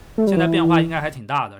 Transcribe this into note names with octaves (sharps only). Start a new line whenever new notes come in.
A3
G3
E3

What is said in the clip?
现在变化应该还挺大的。